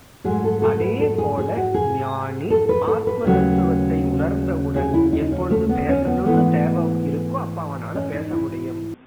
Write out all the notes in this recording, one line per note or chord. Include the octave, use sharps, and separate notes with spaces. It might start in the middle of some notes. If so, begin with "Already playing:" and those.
G#2 F#3 A3 G#4
A4
A4
B4
A4
G#4
G#4
F#4
G#4
A4
B4
A4
B4
D#2 C#3 F#3 A3
G#4
E4
D#4
C#4
A3
B3
C#4
B3
G#2 E3 A3 B3
C#4
D#4
E4